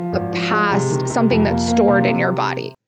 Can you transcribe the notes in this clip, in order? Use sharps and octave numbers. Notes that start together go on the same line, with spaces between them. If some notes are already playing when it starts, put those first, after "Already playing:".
Already playing: F3
G#1
F3
G#3
C3
D#3
C3
F2
A#3
A#3
C3
C3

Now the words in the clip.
the past, something that's stored in your body.